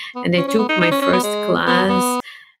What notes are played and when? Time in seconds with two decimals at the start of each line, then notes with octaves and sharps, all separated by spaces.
0.16 B3
0.38 C#4
0.48 C#4
0.59 B3
0.69 D#4
0.81 D#4
0.91 C#4
1.02 C#4
1.13 B3
1.23 G#3
1.67 B3
1.89 B3